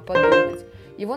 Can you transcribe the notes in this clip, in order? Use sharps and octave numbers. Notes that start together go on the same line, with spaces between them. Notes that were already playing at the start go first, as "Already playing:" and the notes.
D4 C5
A#4
F4 C5